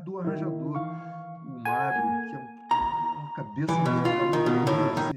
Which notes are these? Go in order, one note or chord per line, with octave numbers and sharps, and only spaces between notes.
D#3 E4
E3 F5 C#6
A4 F#5 G#5
A#3
A#5
E3
B2
F4
D#3
B2
A2
D#3